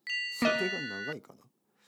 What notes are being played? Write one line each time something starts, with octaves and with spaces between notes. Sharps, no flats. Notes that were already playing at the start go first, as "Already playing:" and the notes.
B6 F7
A#3 D#5 F#6 A6 A#6